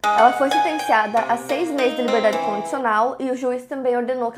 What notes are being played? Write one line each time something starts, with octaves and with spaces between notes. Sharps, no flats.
G#3
F#5
G#5
G5
C3
A#3
D#4
C4
E3